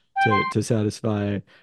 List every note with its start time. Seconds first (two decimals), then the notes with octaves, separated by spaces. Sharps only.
0.16 G5
0.31 C6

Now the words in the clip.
to to satisfy